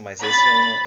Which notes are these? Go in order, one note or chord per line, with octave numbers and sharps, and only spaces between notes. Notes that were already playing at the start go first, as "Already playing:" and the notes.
B5 A6